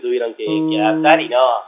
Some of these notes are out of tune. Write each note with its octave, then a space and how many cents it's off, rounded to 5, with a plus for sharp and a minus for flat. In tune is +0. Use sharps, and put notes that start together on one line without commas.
D#3 +30